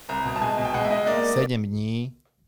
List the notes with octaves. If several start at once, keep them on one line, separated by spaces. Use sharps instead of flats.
C2 A#5
B2
A5
G#3 G#5
B2
G5
G#3 F#5
E5
G#3 D#5
A#3 D5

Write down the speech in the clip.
7 dní